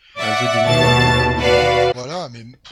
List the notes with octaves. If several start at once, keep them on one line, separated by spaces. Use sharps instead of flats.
D5 E5 F#5
D#2 B2 A5 A6
F#4 B4 D5 F5